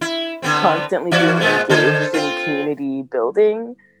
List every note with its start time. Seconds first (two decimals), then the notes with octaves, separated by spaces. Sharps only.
0.01 E4
0.42 D3 B3 C4
1.11 E3 F#4 D5
1.40 A#2 G#3 B3
1.70 D3 A4 C5
2.14 C4 F4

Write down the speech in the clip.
constantly being engaged in community building.